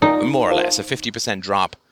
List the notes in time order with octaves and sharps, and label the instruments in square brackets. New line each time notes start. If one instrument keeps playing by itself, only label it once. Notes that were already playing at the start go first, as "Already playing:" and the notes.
[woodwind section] A#2 [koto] D#4
[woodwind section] F3 A#3